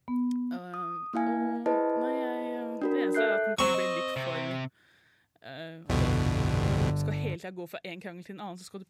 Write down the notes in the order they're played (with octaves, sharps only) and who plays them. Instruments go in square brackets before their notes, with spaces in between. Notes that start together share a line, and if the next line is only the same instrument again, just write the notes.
[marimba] B3
[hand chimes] D#6
A#3 E4 F5 G#5
E4 G#4 B4 C5 D#5 A5
D4 F#4 A#4
A4 E5 F#6 G6 C7
[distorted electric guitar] F#3 [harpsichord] C4 C#6
[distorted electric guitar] D#5
C3
[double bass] G1 D3 [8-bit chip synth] C2 F2 B2